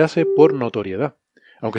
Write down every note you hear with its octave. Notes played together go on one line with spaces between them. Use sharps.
G4